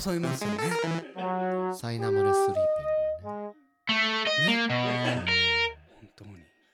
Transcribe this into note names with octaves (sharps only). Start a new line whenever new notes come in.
C3
G#3
A4
A#4
E3
F#3
G4
D#5
G#3
A3
D#5
A#3
B2
A#4